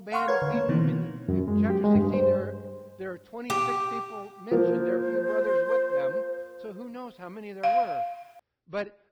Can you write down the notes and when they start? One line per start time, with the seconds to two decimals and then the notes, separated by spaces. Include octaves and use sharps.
0.12 F5 F#5 C6 C#6 F6
0.28 A#4 B4 C#5 G#6
0.42 D3
0.54 A#3
0.68 B2 D#3 E3 B3 C4
1.29 F#2
1.48 G#3
1.70 G4
1.84 G#3
1.95 G2
2.14 C5
3.50 G4
4.51 F3 A#3 C5
7.63 F5